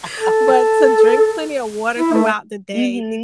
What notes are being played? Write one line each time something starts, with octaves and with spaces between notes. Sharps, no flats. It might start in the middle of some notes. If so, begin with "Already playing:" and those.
A4
E4
A3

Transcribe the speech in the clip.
but to drink plenty of water throughout the day mm-hmm.